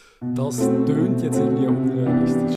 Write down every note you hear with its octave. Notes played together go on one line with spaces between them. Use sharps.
B2
A3 C4 F#4
B2
A3 C4 F#4
C3
E3 B3 D4 G4